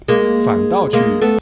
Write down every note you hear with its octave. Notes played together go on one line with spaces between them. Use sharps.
G#3 A#3
G#3 A#3
A3 B3